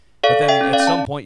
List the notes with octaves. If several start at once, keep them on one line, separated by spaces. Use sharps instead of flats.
A4 D5 F5
A4
E5 G5
C#4
D5 F5
C#4
A5